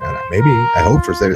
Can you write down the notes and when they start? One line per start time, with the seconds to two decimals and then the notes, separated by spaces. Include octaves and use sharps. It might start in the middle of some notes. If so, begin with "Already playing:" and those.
Already playing: C5
0.37 A#4
0.92 F4